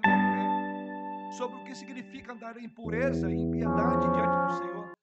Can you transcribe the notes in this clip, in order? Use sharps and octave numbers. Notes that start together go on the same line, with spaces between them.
G3 B3 D4 A5
E2
F3 C#4
F4